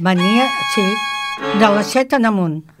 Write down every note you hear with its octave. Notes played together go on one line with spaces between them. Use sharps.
G#5 C#6
D3 C#4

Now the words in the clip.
Venia, sí, de les 7 en amunt.